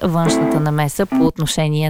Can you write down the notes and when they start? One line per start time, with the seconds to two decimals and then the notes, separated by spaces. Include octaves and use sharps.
0.26 D2 D3 A3 C4 E4
1.12 C3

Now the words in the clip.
външната намеса по отношение